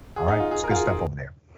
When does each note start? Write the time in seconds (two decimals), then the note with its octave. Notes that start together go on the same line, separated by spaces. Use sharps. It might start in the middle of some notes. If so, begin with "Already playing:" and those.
0.16 G#4
0.28 D#4
0.40 F4
0.51 G#4
0.64 A#4
0.71 F4
0.75 G#4
0.87 G#4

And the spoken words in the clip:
All right, it's good stuff over there.